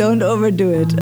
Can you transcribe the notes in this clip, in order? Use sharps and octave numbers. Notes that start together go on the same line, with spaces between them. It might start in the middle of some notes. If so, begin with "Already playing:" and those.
Already playing: A#2
A2 E3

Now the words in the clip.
Don't overdo it.